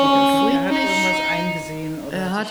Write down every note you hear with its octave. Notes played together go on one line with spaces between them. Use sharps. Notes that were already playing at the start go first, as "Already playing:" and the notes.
Already playing: C#4
D#4